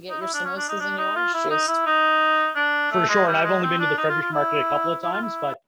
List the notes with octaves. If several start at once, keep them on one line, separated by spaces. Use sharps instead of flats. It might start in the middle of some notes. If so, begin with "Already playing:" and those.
D#4
E4
D4
C#4
D4
D#4
D4
D#4
F4
E4
D#4
E4
D#4
D4
A3
G#3
G3
G#3
C4
D4
D#4
F4
F4
E4
E4
F4
E4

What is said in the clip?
get your samosas and your orange juice. For sure. And I've only been to the Fredericton market a couple of times, but